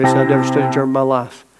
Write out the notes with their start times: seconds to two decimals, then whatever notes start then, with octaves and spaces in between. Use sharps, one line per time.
0.04 C3 C4 E4 G5 A5 A#6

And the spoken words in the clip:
He said, I've never studied German in my life.